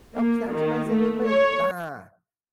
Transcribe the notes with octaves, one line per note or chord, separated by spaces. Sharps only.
A#3
D#3
A3
C#5